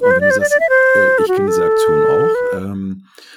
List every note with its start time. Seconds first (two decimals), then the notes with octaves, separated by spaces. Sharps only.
0.01 B4
0.11 C5
0.21 D5
0.31 C5
0.40 D5
0.50 D5
0.60 E5
0.69 C5
1.18 A4
1.28 F#4
1.37 G4
1.48 A4
2.35 B4